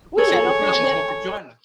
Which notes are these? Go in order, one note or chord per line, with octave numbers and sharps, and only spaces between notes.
G#4 A4 C#5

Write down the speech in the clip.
Oui, alors un changement culturel.